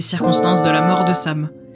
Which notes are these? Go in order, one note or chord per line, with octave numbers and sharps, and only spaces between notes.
A#3 D#4 A4 C5 D5 F#5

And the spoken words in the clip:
circonstances de la mort de Sam.